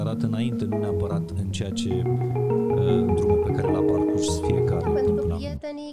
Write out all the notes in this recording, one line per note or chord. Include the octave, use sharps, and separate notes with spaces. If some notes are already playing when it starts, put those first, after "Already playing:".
Already playing: D#3
A#3
A#3
A#3
E4 G#4
F#2
E3
F#2
F#2
A#3
B2 F#4
B2 F#4
F#4
B2 G#4
A#3 A#4
B2 G#4
A#3 F#4
E2 G#4
E2 G#4
G#4
C#3 F#4
A#4
D#4 G#4
D#4
G#4
D#4
E2 A#4
B2 G#4
F#4
E2 F#4
G#3 G#4
G#3
E2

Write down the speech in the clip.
arată înainte, nu neapărat în ceea ce uh, în drumul pe care l-a parcurs fiecare da, până, pentru că până prietenii,